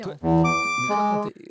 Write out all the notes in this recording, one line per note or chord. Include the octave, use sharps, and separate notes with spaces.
E2
D6
G#3